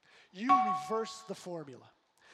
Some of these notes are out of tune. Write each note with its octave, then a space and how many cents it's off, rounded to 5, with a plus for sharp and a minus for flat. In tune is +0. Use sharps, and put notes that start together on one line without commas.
F#5 +15 C#6 +0